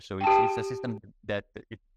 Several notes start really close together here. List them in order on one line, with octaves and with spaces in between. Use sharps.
G5 A5 G4